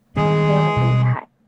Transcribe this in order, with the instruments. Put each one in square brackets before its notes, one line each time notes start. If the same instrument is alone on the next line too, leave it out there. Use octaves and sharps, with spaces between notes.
[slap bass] D#3 G3 B3 D4 [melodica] G#3 G#4
[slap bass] B2 G3 C4